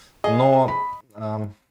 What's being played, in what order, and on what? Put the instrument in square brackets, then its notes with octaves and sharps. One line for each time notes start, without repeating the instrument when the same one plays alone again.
[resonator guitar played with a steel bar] G#4 [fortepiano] D#5
[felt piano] B5